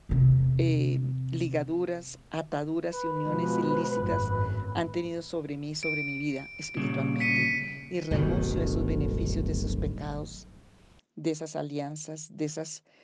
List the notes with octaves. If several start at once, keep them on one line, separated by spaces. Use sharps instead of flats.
E2 C3
B4
B2 F3 G#3
G#1 F#2 A2
D7
A#2 C#3 G3
B6 C#7 D#7
D1 G1 B2 D#3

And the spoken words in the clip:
eh, ligaduras, ataduras y uniones ilícitas han tenido sobre mí, sobre mi vida espiritualmente. Y renuncio a esos beneficios de esos pecados, de esas alianzas, de, esas,